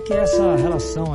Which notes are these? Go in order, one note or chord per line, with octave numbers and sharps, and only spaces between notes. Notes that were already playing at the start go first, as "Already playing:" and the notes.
Already playing: A4
D5
F4
E4
A4